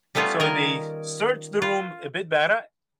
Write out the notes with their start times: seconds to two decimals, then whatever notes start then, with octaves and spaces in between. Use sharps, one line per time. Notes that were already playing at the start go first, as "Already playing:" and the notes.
0.15 G3 A3 B3 C#4 F4
0.40 D#3 A#4 D#5
1.62 F4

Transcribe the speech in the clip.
And so they search the room a bit better,